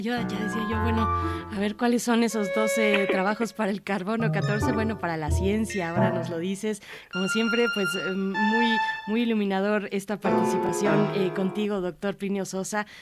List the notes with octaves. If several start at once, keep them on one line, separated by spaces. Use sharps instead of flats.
B1
G#6
C6
F2
D6
E4
C#5
D#3
C#3 D#6 A6
F#2 C3 D4
E2 A#2
A#6 C7 E7
B2 E3 F3 G3 A3 A#3
F6
A5
B2 F3 A3 B3 G#4
D#3 E4